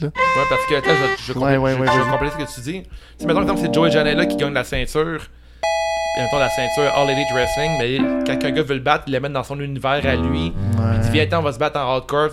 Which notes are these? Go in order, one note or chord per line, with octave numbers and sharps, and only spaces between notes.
C5
G4
D5 A5 C6 F#6 A6 C7
G3 A#3 D4
E5 G#5
C4 E4 D5
E2
G2